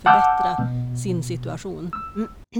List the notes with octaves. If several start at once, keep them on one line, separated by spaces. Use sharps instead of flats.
F#5 A5 D6 E6 F6 G6
B2
E6